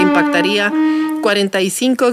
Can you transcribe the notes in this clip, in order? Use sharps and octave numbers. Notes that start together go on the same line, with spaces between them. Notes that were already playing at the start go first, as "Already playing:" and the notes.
Already playing: D4
D#4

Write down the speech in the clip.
impactaría 45